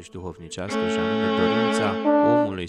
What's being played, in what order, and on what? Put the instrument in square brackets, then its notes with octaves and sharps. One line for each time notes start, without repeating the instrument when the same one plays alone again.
[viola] A3 C#4
[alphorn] D4